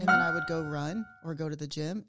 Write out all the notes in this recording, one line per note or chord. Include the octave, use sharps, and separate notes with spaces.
F#5 F6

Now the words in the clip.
and then I would go run or go to the gym.